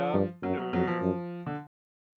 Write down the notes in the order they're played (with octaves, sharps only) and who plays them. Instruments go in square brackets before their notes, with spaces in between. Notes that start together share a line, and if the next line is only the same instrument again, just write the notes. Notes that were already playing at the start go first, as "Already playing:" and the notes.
Already playing: [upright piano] F3
[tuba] G2
[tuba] F#2 [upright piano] F#3
[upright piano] F#3
[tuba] F2 [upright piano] F#3
[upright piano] F3
[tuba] F#2
[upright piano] D3